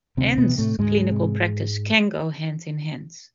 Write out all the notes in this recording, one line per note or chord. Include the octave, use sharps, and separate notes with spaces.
D2 C3 C4
B2 B3
C3
A2 A3
D2 G#2 G#3
C3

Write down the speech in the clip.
and clinical practice can go hand in hand.